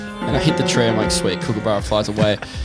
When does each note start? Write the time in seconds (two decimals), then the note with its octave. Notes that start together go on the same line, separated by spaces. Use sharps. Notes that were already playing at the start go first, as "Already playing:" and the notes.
Already playing: G#3
0.21 F3
0.34 F#3
0.48 F3
0.61 F#3
0.74 F3
0.88 F#3
1.01 F3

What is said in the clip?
and I hit the tree. I'm like, sweet, kookaburra flies away.